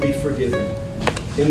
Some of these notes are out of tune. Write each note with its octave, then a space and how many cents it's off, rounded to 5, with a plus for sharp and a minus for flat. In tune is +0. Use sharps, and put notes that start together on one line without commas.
C#5 -5
C#5 +5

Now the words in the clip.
be forgiven. In